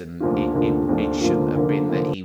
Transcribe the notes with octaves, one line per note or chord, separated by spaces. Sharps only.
D2 D3 F3 A#3 F4
D2 D3 F3 A#3 F4
D2 D3 F3 A#3 F4
D2 D3 F3 A#3 F4
D3 F3 A#3
D3 F3 A#3